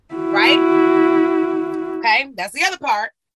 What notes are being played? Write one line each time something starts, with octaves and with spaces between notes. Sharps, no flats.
E4 F#4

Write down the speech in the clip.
right? Okay, that's the other part.